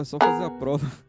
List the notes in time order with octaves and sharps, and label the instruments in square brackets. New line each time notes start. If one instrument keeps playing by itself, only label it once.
[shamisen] B3 G#4 A#4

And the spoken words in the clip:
É só fazer a prova.